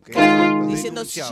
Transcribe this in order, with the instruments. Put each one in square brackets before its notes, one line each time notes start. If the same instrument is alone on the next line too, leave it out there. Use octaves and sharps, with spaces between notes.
[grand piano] D#3 G#3 D#4 [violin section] F4